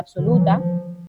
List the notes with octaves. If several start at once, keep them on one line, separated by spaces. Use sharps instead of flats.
D3
E3
F#3
E3
F3